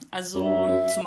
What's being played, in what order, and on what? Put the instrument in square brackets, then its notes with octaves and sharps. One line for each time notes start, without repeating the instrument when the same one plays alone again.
[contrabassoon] F#2
[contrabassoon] G2 [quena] E5
[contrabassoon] F#2
F#2